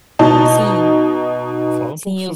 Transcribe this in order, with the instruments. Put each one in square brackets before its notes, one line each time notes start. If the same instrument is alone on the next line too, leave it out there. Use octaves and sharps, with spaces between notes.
[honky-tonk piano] B2 D#4 A5